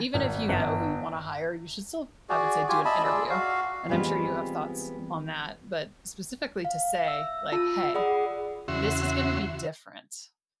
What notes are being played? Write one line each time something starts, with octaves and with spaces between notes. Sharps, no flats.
G#1
G1
F#4 G#4 D5
F4 G4 G#5
D#5 E5 A5 B5
F4 G#4 D5 E6
F#4 F5
E3 G3 G#3 B3 C4 F4
F5
E5 E6
F4 A5 E6
G#4 D5 F#5 B5 D#6
E2 C#3 F#4 E5 C6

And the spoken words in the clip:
Even if you yeah. know who you want to hire, you should still, I would say, do an interview. And I'm sure you have thoughts on that, but specifically to say, like, hey, this is going to be different